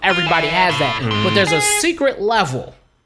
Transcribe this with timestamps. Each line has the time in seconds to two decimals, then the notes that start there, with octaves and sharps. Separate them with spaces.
0.11 F4
0.27 E3 E5
0.69 A2
1.11 C4 E4
1.47 G#4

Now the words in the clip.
Everybody has that, but there's a secret level